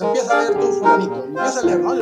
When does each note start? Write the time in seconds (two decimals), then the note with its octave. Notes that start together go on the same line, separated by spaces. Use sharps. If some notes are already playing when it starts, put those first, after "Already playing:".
0.01 G#3 A#4
0.29 D4 G#4 D5 F5
0.48 G#4
0.55 D3 G4
0.82 G#3 D#4 A#4
1.09 A#2
1.35 G#3 C4 F4 C5
1.63 D#2 F4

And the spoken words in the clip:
empieza a leer tú, fulanito, y empieza a leer, ¿no?